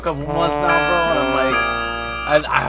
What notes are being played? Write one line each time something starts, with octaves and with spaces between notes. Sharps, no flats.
D3
D6 F6 G#6 D7
C3
A#2 D#6 G#6 D7